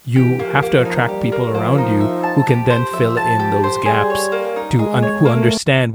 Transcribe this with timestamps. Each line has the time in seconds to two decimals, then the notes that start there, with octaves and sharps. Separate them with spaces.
0.16 E3 G4
0.39 A#3
0.46 F3
0.63 A#3
0.78 F3
0.85 D#4
1.08 G3 G4
1.32 A#3
1.54 F3 A#3
1.78 D#4
2.00 E5
2.23 A5
2.47 G4
2.70 C5
2.93 F3 E5
3.17 A5
3.39 G4
3.64 C5
3.86 G3 G#4
4.10 C#5
4.32 A#3
4.56 D#4
4.78 G#3 G#4
5.03 C#5
5.25 A3 A#3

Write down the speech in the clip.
you have to attract people around you who can then fill in those gaps to un- who understand